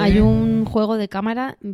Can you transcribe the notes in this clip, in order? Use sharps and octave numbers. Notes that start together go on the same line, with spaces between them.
C#3
B2
D3